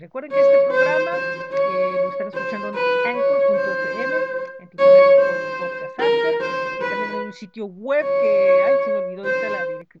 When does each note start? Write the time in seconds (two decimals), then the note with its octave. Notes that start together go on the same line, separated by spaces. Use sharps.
0.32 C#5
0.71 C5
1.13 C5
1.53 C#5
2.34 C5
2.74 B4
3.15 C#5
3.56 C5
4.78 C#5
5.19 C5
6.00 A#4
6.41 C5
6.82 B4
8.02 C#5
9.25 C5